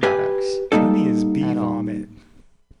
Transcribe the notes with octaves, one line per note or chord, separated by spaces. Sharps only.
G4 B4 G#5
G3 A#3 D#4 A4